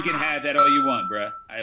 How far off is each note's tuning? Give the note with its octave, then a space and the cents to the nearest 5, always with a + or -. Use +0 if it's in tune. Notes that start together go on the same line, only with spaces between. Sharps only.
E6 +15
E6 +15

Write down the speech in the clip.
can have that all you want, bruh. I,